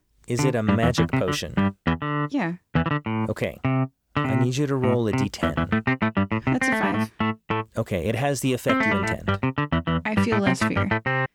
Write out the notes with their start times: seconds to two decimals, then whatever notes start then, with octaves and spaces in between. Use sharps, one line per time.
0.39 D3
0.68 G2 G3
0.83 E2 E3
0.98 E2 E3
1.13 C3
1.28 D3
1.57 G2 G3
1.87 E2 E3
2.02 D3
2.75 E2 E3
2.86 E3
2.91 D3
3.06 A2
3.65 C3
4.17 D3
4.24 C3
4.84 A2
5.13 C3
5.43 E2 E3
5.57 E2 E3
5.72 A2 A3
5.87 C3 C4
6.02 A2 A3
6.17 G2 G3
6.32 A2
6.47 C3
6.61 C4
6.72 A3
6.83 G3
6.94 A2 A3
7.20 A2 A3
7.50 A2 A3
8.69 C4
8.80 A3
8.91 G3
9.03 A2 A3
9.28 G2 G3
9.43 C3
9.58 D3
9.72 E2 E3
9.87 E2 E3
10.17 G2 G3
10.32 A2 A3
10.47 C3 C4
10.61 A2 A3
10.76 G2 G3
10.91 A2 A3
11.06 C3 C4